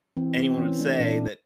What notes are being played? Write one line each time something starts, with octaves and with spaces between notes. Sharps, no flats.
E3 C4
C4
E3 C#4
A3 D4
A#2 D4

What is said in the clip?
anyone would say that.